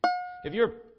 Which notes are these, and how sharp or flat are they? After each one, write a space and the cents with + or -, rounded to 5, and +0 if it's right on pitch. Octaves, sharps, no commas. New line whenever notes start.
F#5 -45